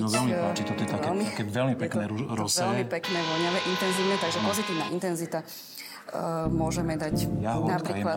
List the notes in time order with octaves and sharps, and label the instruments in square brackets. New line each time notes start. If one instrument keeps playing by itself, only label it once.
[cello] G#3 [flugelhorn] C#4 [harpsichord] E5 A5
[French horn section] G3 A#3 D#4
[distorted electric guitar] G#3 B4
[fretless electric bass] C2
G#1 A2 D3 F3
D#3 E3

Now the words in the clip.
To veľmi eh, páči, toto je, to také, veľmi, také veľmi pekné rosé. Veľmi pekné, voňavé, intenzívne, takže ano. pozitívna intenzita uh, môžeme dať Jahodka, napríklad...